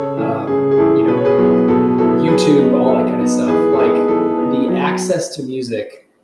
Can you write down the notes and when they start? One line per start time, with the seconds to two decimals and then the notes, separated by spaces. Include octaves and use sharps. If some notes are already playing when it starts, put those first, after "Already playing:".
Already playing: C#3 A4 C#5
0.17 E3 A3 E4
0.47 C#3 G#4
0.71 G#4
0.77 E3 A3 E4 A4
1.08 B2 B4
1.17 C#5
1.25 G#4 B4
1.38 F#3 B3 E4
1.68 B2 A4
1.98 F#3 B3 E4 A4
2.28 F#3 G#4 B4
2.58 B3 D#4
2.88 F#3 A4
3.19 B3 D#4
3.48 E3 G#4 B4
3.72 A4
3.79 B3 D#4 G#4 B4
4.08 E3 A4
4.38 B3 D#4
4.68 F#3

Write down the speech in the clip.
um, you know YouTube, all that kind of stuff. Like the access to music